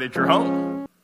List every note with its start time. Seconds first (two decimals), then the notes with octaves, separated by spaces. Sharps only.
0.16 F3 G#3 C#4